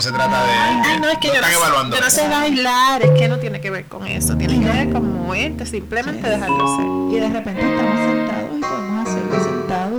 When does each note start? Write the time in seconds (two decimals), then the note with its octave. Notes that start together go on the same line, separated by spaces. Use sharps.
0.12 A#5
3.03 D3
4.07 D#2 C3
6.25 C2
6.47 C#3 B5 E7
6.60 G#5 C#6
6.78 F#2
7.57 D#3 A#3 D#4 C5
8.62 C4 F#4 D#5 C6
9.05 F#2 D#4
9.30 D2 G#2 F#3 G3 E5 D6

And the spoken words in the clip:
se trata de. Ay, ay, no, es que no yo no, están evaluando yo no sé bailar, es que no tiene que ver con eso, tiene Y que no- ver con moverte, simplemente Yes. dejarlo ser. Y de repente estamos sentados y podemos hacerlo sentados